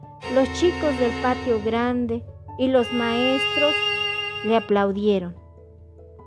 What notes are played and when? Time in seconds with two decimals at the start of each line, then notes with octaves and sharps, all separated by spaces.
0.20 C4 F#4 A4 A#4 C5
2.82 G#4 F7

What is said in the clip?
los chicos del patio grande y los maestros le aplaudieron.